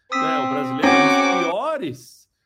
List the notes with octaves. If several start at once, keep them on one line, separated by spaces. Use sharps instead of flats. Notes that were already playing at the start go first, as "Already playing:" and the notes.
C4 D#6 E6 B6
C4 C#4 F#4 C#5 A#5 D6 A#6